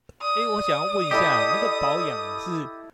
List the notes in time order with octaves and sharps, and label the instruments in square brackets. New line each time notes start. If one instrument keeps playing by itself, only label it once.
[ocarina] D5 [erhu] D#6
[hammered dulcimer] E4 A4 D#5 [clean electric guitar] G4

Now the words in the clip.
哎，我想要问一下，那个保养是